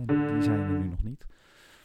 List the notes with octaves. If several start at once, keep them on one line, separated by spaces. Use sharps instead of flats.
D3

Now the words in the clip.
En die zijn er nu nog niet.